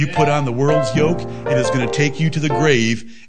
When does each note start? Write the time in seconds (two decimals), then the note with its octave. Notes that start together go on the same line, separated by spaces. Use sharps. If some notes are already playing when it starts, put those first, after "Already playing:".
0.16 F5 A5
0.68 C5 E5
0.94 C2 A#2 F3 C4
1.46 A#4 D5
1.64 A4 C5
1.81 G4 A#4
2.50 F4 A4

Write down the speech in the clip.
You put on the world's yoke, it is going to take you to the grave,